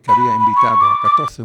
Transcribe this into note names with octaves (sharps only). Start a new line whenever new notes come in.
B5
B5
C#6
D6
D6